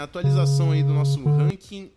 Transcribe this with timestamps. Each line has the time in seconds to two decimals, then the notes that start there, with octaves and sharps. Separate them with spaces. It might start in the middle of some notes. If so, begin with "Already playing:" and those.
0.24 C#3
1.26 D3